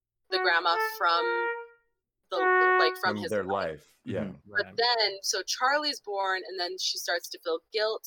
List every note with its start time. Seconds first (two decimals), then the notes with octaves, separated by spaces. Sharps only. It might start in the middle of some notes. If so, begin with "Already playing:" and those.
0.32 F#4
0.74 A4
1.15 A#4
2.37 F#4